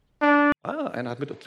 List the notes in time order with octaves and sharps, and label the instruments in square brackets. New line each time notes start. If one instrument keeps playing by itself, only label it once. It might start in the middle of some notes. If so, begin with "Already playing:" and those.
[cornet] D4